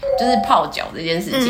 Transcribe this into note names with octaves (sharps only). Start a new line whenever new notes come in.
C#5
C5
F#5
F5
G5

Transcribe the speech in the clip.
就是泡脚这件事情。